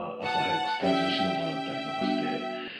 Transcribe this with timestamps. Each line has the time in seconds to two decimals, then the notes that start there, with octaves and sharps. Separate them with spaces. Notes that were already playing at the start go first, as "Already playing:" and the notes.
Already playing: A3 E4 B4
0.22 F#5 A5
0.82 C#4 G4 D5 E5 G5
1.42 E5 G5
2.01 G3 B3 D4 F#4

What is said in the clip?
あ、朝早くスタジオ仕事だったりとかして、